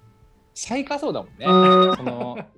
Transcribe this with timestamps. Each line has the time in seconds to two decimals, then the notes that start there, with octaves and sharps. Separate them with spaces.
1.46 F#3 D#6